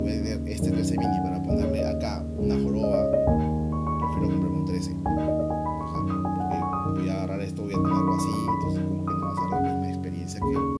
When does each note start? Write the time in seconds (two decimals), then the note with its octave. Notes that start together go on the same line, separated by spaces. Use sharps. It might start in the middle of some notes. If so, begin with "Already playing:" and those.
Already playing: D#2 C#3 D#5
0.59 F#2 D#3
0.98 G#5
1.04 F#5
1.49 D#2 C#3 D#5
1.64 C#5
1.78 D#5
2.38 C#2 C#3
2.83 D#5
2.93 D#5
2.98 C#5
3.13 D#5
3.27 D#2 D#3 G#5
3.72 C#6
3.87 C#6
4.02 B5
4.16 F#2 D#3
5.05 D#2 G#5
5.09 D#3
5.17 D#5
5.28 D#5
5.39 D#5
5.50 G#5
5.65 B5
5.80 C#6
5.95 F#2 D#3 C#6
6.10 D#6
6.25 G#5
6.40 F#5
6.51 G#5
6.62 C#6
6.73 D#6
6.84 F#2 D#3
7.74 F#2 D#3 C#6
7.85 D#6
7.91 B5
7.96 C#6
8.07 B5
8.18 C#6
8.33 C#6
8.48 B5
8.63 F#2 D#3
9.07 D#6
9.22 C#6
9.37 B5
9.52 F#2 C#3 F#5
10.41 D#2 C#3 B5
10.56 C#6